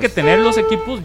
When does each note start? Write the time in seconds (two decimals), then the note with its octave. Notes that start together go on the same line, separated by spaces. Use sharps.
0.22 A4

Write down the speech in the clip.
que tener los equipos